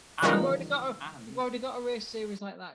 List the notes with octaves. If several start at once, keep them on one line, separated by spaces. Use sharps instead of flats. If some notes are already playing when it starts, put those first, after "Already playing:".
C#3 E3 F3 G3 D#4 A#4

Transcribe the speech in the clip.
And, you've already got a and- you've already got a race series like that.